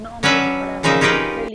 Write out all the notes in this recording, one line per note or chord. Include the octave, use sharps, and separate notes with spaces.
F#3 C#4 D4 B4 E5 F5
A#2 C#3 F3 D#4 E5
C#4 D#4 F4 G4 A#4 B4